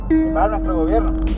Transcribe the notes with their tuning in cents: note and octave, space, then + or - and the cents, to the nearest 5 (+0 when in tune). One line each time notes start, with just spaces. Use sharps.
D#4 +40